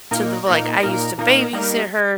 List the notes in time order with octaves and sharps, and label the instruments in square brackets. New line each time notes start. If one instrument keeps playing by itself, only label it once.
[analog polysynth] A#2 A#3 D#4 A#4
A#2 A#3 D#4 A#4
A#2 A#3 D#4 A#4
A#2 A#3 D#4 A#4
G3 A#3 D#4 A#4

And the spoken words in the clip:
To the like, I used to babysit her.